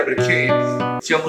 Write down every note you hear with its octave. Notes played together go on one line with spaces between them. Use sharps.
B2
D4
B3